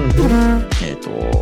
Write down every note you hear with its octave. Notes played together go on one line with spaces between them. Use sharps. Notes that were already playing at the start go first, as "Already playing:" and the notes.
F4
C#4
A#3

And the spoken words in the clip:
うんえっ、と